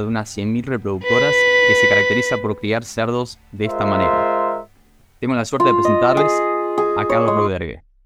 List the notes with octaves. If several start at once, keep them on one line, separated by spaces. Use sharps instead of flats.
B4 B6
G#3 F4 A#4 C5 E5
F4
D#5
G#4
G#4
C#5
G#3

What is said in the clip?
de unas 100.000 reproductoras que se caracteriza por criar cerdos de esta manera. Tengo la suerte de presentarles a Carlos Rodergue.